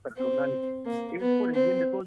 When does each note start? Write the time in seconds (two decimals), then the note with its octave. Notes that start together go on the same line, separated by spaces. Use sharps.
0.17 C4
0.85 A#3
1.20 B3
1.54 C4